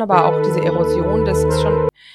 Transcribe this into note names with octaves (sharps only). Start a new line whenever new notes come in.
D#3 A4 B4
D#3
D#2
D#3
D#2
D#3
D#2
D#2
D#3 A#4 C5
D#3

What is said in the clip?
aber auch diese Erosion, das ist schon